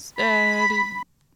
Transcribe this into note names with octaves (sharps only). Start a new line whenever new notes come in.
B5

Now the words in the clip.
Uh,